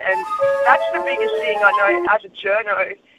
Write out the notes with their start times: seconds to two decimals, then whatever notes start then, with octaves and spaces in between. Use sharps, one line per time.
0.11 A5
0.24 D#6
0.40 C#5
0.64 A5
0.78 E5
0.93 F4
1.05 C#5
1.17 A4
1.33 D#5
1.55 G#5
1.72 C6
1.87 F4